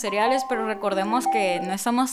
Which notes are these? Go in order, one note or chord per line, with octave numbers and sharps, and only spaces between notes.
C6
G5
G4
E4
E5
G5
C5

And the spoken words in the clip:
seriales, pero recordemos que no estamos